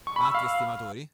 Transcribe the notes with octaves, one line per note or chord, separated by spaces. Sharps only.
C#6
B5
E6
F5